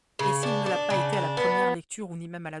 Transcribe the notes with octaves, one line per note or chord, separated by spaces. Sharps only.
C#3
D4
D4
C#3
D4
B3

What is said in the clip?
Et s'il ne l'a pas été à la première lecture ou ni même à la